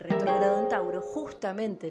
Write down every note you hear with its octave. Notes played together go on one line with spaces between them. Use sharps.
G3 A#4 E5
G#4 C5 C#5 G5